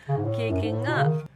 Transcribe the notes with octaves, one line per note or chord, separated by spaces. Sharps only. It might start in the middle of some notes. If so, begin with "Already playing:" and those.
C#3
G#2
A2
F#2
G#2
A2
B2
C#3
D#3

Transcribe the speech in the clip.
経験が